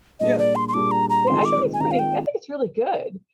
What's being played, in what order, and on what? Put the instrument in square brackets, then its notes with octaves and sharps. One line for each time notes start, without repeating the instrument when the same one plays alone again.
[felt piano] A#2 G3 A#3 D4 G#4 [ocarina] D#5
[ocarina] D5
C6
C6
[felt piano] A#2 G3 A#3 D4 G#4 [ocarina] D6
[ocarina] A#5
A#5
[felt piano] D#3 G#3 C4 F4 [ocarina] C6
[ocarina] D6
G#5
[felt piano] D#3 G#3 C4 F4 [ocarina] A#5
[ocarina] F5
G5